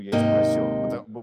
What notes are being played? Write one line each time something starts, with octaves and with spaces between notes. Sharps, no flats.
D#2 G#2 C3 A#3 D#4 D#5